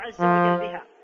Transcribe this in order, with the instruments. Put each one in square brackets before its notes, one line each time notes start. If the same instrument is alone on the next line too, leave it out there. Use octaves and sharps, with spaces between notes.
[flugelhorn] F3